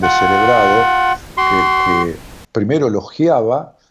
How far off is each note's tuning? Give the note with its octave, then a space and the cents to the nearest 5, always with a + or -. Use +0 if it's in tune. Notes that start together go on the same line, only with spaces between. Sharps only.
F4 +25 F#5 +15
F#4 +35 C6 +0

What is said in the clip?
descerebrado, que, que primero elogiaba